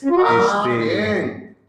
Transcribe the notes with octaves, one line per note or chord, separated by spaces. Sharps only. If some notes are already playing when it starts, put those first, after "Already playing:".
C#4
F4
F#4
A#4